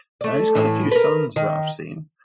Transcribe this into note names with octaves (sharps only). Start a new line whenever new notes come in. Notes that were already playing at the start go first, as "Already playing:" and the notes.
A3 D5
A2 E3
A#4 B4
D#3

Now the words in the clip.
Uh, he's got a few sons that I've seen.